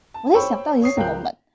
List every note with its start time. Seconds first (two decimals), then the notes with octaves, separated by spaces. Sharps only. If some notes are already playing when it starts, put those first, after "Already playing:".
0.14 A5
0.35 C5 C#5 G5 B5 C#6 E6
0.82 C#5 D#6 C7
0.97 C#2 A#4 F5 G5 F#6 G6